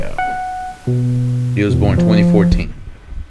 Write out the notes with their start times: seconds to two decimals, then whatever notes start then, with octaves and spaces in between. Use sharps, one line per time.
0.18 F#5
0.87 B2
1.70 E2 B2
1.98 F3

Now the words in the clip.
yeah, he was born twenty fourteen.